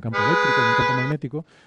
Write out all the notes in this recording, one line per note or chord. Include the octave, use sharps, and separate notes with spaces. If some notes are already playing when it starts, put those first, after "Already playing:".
G#3 B4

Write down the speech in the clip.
campo eléctrico o en un campo magnético.